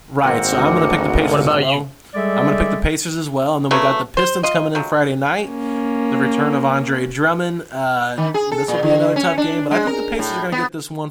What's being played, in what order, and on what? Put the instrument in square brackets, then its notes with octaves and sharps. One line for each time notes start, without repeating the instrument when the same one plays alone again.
[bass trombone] G#1 [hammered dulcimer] A#3 C4 [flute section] F#4 A#4 F#5
[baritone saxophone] D2
[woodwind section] G3 G#3 G#4 A4 D5 E5
[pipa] C#3 F#3 A3 B3
C5
F4 D#5
F3 F#3 G#3
[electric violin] A#3 C#4
[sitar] D#3
G#4
A4
A#2
D3
C#4
D4
G#3
A#4
A2
B3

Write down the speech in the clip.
Right. So I'm going to pick the Pacers. What about well. you? I'm going to pick the Pacers as well, and then we got the Pistons coming in Friday night. The return of Andre Drummond. Uh, this will be another tough game, but I think the Pacers are going to get this one.